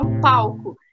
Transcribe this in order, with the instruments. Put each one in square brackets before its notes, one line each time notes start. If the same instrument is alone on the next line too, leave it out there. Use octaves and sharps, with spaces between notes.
[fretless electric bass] A2 C3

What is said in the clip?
um palco.